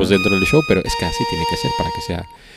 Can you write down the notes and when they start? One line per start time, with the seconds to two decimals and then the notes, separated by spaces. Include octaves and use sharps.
0.13 D#6
0.86 A#4 A#5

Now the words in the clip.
no. dentro del show, pero es que así tiene que ser para que sea